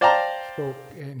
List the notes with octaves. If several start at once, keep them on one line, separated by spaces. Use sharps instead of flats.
C5 D5 F5 G5 A5 A#5